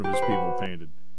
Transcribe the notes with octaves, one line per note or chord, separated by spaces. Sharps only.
G4
C5
B4
F#4